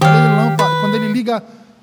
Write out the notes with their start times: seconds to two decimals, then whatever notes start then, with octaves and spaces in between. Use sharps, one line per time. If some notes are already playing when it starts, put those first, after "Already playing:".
0.01 D#3 G4 F5
0.59 B4